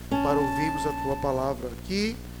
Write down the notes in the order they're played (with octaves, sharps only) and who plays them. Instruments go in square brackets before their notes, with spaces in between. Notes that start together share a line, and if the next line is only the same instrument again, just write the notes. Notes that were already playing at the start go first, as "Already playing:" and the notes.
[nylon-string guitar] C#4 [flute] A5